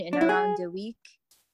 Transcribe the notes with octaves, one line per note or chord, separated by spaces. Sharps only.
D4
E4
G#4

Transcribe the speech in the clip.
in around a week.